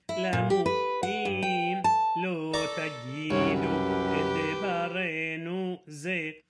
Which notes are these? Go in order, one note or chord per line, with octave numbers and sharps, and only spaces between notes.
E4
A#2
G4
B4
F#5
G2
G5
A5
A4 D5 A#5 C#6
C2 F#2 C#3 F#3 C#5
G4 B4